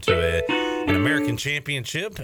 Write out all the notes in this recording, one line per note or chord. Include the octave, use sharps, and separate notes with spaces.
A4 B4 D#5 E5
D#4 F4 F#4 B4
D4 G4 A4 C#5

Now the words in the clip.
to a an American championship